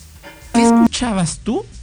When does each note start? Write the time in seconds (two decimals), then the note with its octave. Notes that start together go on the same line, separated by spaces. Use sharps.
0.54 A#3